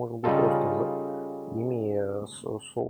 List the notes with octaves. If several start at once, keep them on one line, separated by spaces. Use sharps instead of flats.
C#3 G3 D#4 F4 A4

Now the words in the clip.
можно было просто, имея